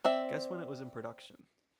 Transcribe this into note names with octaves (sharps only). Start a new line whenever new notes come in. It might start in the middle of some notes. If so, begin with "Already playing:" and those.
C4 D5 E5